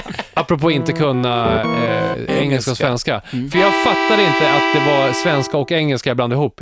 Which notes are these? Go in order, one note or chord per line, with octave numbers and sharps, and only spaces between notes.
E3
F#4
E2 G3 A4
E3 A#3 C#6
E3 C5 F#5
G3 C4
E4 G4